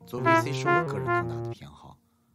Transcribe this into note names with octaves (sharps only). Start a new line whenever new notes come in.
C3
A#2 E4
C3
C#3 F4
E3
C#3
C3
A#2 F4